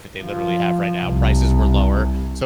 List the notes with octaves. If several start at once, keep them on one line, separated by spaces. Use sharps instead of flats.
F3
C2